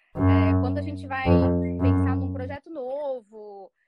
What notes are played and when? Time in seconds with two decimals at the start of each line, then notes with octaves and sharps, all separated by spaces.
0.16 F#2
1.25 F2
1.80 F#2